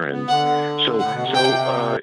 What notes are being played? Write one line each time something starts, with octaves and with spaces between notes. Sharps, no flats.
B3
D3 F#5
A2 F#5
B2
C3
G5